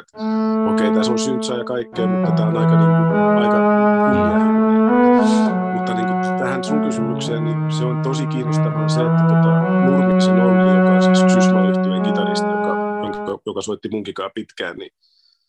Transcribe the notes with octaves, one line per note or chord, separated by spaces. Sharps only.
A3
F#3
E3
E3
G#3
A3
B3
A3
F#3
A3
C#3
D#3
D#3
D#3
E3
F#3
G#3